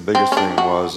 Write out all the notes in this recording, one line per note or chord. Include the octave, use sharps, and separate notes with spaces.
C4
C#4
D4
F#4